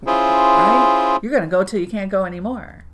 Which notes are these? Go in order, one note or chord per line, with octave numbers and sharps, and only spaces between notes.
C#4 E4 F4 G#4 C5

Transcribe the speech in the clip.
right? You're gonna go till you can't go anymore.